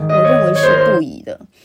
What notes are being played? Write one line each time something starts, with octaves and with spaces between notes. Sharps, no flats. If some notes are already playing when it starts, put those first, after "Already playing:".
Already playing: G#2 D#3
D#5
C#5
C#5
C5
A#4
C5